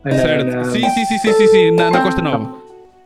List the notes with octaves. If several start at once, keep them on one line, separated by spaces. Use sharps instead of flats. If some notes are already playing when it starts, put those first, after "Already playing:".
D#4
G5
A4
A5
C4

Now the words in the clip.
Na, certo. Na... Sim, sim, sim, sim, sim, sim, na, na Costa Nova.